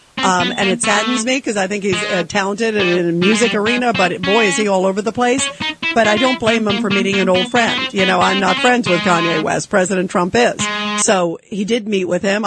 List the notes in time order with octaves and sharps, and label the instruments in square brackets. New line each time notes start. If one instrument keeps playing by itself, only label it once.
[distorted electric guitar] C4
B3
A#3
A3
G#3
G3
G3
G#3
G3
G#3
C4
C#4
C#4
D#4
E4
F4
F4
E4
A#3
A#3
A#3
A#3
B3
A#3
B3
C4
B3
B3
C4
C4
C#4
G#3
G#3